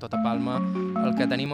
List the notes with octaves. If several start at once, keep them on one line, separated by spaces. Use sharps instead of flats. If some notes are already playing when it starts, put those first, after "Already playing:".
A3
C#4
F#3
F#4
A3
C#4